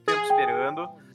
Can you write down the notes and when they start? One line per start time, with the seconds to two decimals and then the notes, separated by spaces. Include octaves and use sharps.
0.08 G#4
0.30 G5